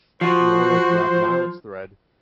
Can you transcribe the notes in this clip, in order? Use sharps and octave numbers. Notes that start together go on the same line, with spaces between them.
F3 F#4 C5